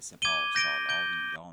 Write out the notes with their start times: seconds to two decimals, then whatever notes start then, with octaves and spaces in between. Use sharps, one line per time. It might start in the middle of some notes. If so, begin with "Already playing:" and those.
0.22 D6 G#6 D#7 G7
0.55 G6 A#6 D7 G7
0.89 G6 D7 G7